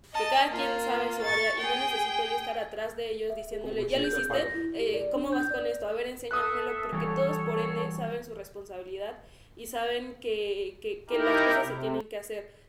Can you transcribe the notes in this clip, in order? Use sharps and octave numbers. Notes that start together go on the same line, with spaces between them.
D#5 A5
A#3 F4
C#6 A6
G#4 G5
E5
G#4
G#4
G6
A#6
E4
G4
D5
D4
G6
D5
A4 E5 D#6 F#6
E3 G3 A4 C#5
D#4 E4 G4 A#4
C3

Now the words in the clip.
Que cada quien sabe su área y no necesito yo estar atrás de ellos diciéndole, ya lo hiciste, Eh, ¿cómo vas con esto? A ver, enséñamelo, porque todos por ende saben su responsabilidad y saben que, que, que las cosas se tienen que hacer.